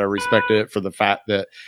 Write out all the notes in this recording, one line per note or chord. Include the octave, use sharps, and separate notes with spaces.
B4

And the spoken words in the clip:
I respected it for the fact that